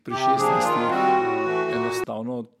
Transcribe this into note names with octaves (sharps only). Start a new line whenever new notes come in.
C3 G4
F3 A#3 D4 G#4
D#3 F4
G3 C4 F#4
A2
E3 A3
A#2